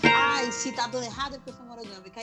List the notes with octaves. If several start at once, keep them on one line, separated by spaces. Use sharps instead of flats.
A#4 C5 A#5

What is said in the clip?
Ai, se tá dando errado é porque eu fui monogâmica.